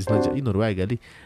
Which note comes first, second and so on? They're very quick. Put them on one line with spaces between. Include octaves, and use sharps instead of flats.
C5 D4 C4 F#4